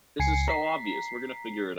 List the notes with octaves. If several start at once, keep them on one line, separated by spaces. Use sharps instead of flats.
C#2 G#5 C7 C#7
A#5 B6 C7